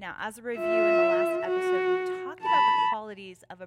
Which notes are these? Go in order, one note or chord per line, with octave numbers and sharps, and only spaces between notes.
F4 E5
F#4
A5 B5